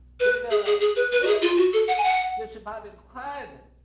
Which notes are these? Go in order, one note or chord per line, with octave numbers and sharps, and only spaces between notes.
B4
G#4
G#4
G#4
B4
B4
F#4
G#4
F4
F#4
A4
F#5
G#5
F#5